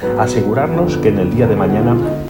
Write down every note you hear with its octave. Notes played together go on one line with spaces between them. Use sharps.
G#2 F#3 B3 B4
F2 D3 F3 B3
D3 G#3 B3 A#4
G#4
F#4
F4
F4
D#4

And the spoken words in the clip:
asegurarnos que en el día de mañana